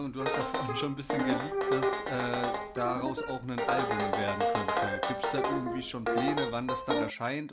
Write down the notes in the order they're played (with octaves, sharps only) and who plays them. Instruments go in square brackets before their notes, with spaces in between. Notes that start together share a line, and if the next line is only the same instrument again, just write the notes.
[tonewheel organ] G#4
[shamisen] D#4 [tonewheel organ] A#4
[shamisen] A#3
C4
C4
[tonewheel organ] G#4
[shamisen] A#3 [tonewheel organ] D4
[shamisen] G#3 [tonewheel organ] C4
[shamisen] G3 [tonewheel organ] D4
[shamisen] G3
[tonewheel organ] G4
[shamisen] G3
G3
G#3
G#3
G3
G#3
G3
G3
G#3
[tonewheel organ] G4
F4
C4
D#4
A#4
[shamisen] G3 [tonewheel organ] A#4
[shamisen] F3 [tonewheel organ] A#4
[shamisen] G3 [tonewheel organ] G#4
[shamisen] G#3 [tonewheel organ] G#4
[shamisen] G3
G3
G#3
A#3
[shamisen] G#3 [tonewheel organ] G#4
[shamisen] G#3 [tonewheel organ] A#4
[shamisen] F3
[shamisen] G3 [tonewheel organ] C5
[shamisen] G3
[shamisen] G3 [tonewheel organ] A#4
[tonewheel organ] G4
[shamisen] G#3
[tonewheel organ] F4
F4
[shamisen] A#3 [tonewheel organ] F4
[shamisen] G4
G#4
A#4
C5
[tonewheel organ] D4 [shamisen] A#4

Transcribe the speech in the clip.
Und du hast ja vorhin schon ein bisschen geleakt, dass äh, daraus auch ein Album werden könnte. Gibt's da irgendwie schon Pläne, wann das dann erscheint?